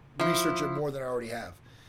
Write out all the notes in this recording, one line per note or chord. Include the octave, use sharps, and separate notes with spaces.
F3 E4